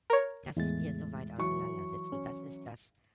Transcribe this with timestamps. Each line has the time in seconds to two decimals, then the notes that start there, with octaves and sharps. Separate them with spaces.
0.10 A#4 C#5
0.57 E2 A2 G#3 A6
1.38 E3 F#3 C#6
2.12 C#4